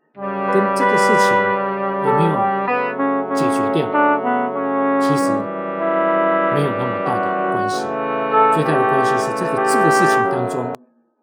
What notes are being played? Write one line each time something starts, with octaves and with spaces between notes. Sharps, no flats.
F#2 C#3 G3
B4
B4
A4
G4
C#3 F#3 A3 B3
C#4
C#4
D4
B3
C#4
F#2 E3 G3
E4
F#4
C#3 E3 A3
A4
G4
G4
F#2 C#3 F#3 A3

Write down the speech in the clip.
跟这个事情有没有解决掉？其实没有那么大的关系，最大的关系是这个这个事情当中，